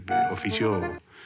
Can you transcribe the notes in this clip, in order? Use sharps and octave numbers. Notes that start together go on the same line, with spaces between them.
A#3 F#5
A3
D#4
D4
F4